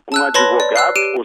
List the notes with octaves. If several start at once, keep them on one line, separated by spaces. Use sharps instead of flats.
A5 E6 F#6
B4 C#5 A5 B5 C6 A#6
D5
E6 F#6 C7
G4 D7 D#7